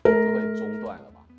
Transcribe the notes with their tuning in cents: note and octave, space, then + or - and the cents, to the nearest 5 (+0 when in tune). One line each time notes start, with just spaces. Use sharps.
A3 -35 A#4 +0